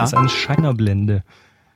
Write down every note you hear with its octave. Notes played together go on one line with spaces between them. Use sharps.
C6 E6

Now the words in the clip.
das ist eine Scheinerblende.